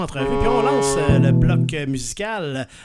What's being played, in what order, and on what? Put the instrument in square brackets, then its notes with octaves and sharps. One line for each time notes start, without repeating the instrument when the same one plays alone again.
[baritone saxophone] C#3
[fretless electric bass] B2 E3 A3